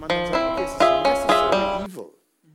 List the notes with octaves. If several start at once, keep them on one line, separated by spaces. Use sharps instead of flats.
F3
C4 E4
C#4
F4 G#4 E5
C#4
F4 G#4 E5
G3